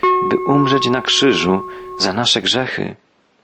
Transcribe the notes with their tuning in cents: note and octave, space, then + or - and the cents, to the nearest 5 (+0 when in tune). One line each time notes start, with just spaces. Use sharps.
F#4 +0 C#6 -35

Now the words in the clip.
by umrzeć na krzyżu za nasze grzechy.